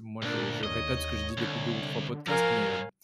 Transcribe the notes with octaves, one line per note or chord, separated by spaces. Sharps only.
D2 A#2 D4 A#4
D#2 C#5 D#5
C2 D3
G#2 F3 F#3 A#4 F5 G#5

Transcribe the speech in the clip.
moi, je, je répète ce que je dis depuis deux ou trois podcasts, mais euh,